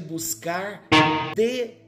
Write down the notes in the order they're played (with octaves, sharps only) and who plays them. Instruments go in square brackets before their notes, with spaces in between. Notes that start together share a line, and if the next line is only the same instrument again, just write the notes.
[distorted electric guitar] D#3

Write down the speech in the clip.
buscar de